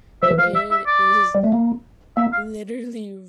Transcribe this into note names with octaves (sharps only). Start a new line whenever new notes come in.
F3 E5
E3
F3 F5
E5
E5
D5
G3
A3
A#3
A#3 E5
F5